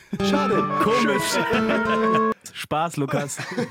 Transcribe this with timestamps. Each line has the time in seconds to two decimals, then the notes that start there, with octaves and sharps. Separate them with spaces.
0.19 G3 G#4
0.35 A4
0.52 D3 D5
0.70 C#5
0.86 G#3 C#5
1.08 B4
1.20 E4
1.31 A#4
1.53 A3 A4
1.69 A#4
1.85 A3 C5
2.03 C#5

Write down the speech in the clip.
Schade. Komisch. Spaß, Lukas.